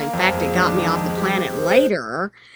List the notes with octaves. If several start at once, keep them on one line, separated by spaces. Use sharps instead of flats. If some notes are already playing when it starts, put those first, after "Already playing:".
Already playing: A#3
F2
G#3
D4
D#3
G#3
G4
G#3
C4